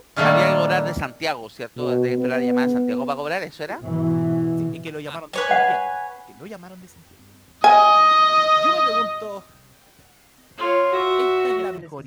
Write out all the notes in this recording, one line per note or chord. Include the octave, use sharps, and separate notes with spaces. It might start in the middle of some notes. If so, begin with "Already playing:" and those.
A#2 D#3 G3 A3 A#3 D4
B2
B3
G#2 B2 E3
B4 C#5 G#5
F#5
D#5 G#5
F4 C#5
F#4 E5